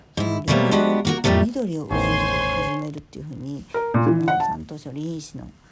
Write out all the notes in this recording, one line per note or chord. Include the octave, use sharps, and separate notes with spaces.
G#2 E4
B2 F#3 G3 A3 A#3 C4
G#3 B3 D4 F#4 G4
A#3 F#4 A#4
F2 A2 G3 A3 A#3
A1 E2 D#3 C5 C#5 G#5 C6
A#4
A#2
E3
F#5
A5